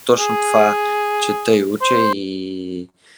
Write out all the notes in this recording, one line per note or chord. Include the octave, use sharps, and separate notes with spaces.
G#4
C5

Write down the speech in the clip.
точно това чета и уча и,